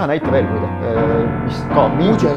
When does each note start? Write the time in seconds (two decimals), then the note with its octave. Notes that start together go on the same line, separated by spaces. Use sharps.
0.21 F#2 F3 B3 D#4
0.96 F1 D#2 D3 F#3
1.70 F1 F2 D#3 A#3 D4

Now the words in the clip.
ühe näite veel muide äh,, mis ka mingi.